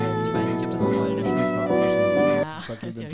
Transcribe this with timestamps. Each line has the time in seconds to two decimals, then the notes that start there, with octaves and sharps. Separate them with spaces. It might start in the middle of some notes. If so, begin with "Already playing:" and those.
Already playing: A2 E3 B3 F#4 A4
0.34 B2 F#3 B3 E4
0.79 A2 G3 C#4 B4
1.24 F#3 B3 D4 E5
1.69 F#3 B3 E4 B4 D5
2.15 G3 B3 D4